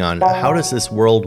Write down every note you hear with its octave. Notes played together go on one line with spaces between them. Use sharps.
F#3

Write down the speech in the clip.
on how does this world